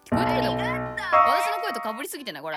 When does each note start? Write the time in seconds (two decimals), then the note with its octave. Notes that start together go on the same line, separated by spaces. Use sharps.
0.12 B1
1.12 D#5 F5 A#5 C#6 D#6 E6